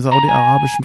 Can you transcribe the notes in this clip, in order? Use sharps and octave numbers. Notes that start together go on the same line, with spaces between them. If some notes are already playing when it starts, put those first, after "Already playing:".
A#5
G#5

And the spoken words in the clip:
saudi-arabischen